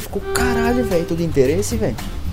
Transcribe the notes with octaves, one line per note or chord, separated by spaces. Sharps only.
G4